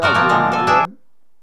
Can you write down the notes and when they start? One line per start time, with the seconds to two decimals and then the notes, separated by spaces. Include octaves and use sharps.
0.02 F3 F#4 A#4 D5
0.14 F3 A#3 C4
0.29 D3 G#3
0.52 A4 G#5
0.67 D4 E4 G#4 E5